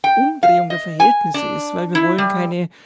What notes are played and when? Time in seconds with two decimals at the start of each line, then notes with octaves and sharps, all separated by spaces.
0.04 G5
0.43 F5
0.70 D#5
1.00 G#5
1.34 D4
1.95 E4
2.18 G3